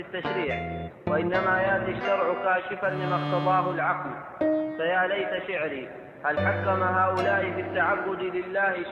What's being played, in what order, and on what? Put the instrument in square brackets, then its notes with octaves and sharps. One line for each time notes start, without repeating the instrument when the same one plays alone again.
[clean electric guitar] D3 A#3 D4
E2 F5
F2 G#2 F3
B1 A2 F4 C#5 D#5 F5
B3 G4 F5
[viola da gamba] D3
[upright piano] D#4
[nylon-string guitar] G2 [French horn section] F3 B3 [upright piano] D5
[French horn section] D2 E4 F#4 [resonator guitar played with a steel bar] F3 A#3 E5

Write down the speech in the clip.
التشريع وإنما يأتي الشرع كاشفا لما اقتضاه العقل. فيا ليت شعري هل حكم هؤلاء في التعبد لله